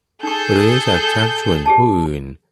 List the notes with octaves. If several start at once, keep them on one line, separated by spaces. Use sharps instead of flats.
D#4 G#4 A4 C#6 G6
G4 G#4 A5